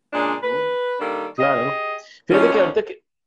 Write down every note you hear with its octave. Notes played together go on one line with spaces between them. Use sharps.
A#2 C#3 G#3 D4
B4
D#3 G3 A#3 D4 A4
G4 G#4 D#5
D2 A#2 D#3 C#4